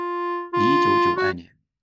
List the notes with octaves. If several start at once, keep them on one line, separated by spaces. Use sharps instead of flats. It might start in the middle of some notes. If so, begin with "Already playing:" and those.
Already playing: F4
F4
F#4